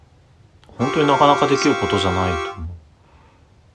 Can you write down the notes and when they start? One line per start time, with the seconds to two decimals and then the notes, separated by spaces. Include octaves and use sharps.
0.80 F4 G4 F5 C#6 D6 E6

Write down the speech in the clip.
本当になかなかできることじゃないと思う